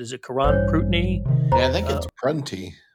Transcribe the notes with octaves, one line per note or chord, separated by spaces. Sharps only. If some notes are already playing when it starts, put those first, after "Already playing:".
A1 G2 E3 C5 C#5
C3 D#3
E2 C5 A#5